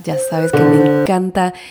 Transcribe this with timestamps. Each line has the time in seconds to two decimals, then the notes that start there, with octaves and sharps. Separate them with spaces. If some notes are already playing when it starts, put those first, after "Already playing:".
0.08 C5
0.31 C5
0.36 B4
0.53 D3 C5